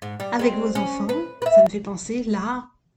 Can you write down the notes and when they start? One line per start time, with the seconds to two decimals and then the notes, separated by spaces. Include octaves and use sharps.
0.02 G#2
0.20 G3
0.39 G#3 C4
0.75 C#4
1.09 B4
1.42 B4 E5